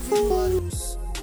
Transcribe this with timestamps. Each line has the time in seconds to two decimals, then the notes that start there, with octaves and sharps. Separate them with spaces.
0.12 G#4
0.30 F#4